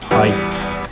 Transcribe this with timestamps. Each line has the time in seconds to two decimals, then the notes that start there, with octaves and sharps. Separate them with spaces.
0.11 E2 G3 B3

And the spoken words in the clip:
はい。こ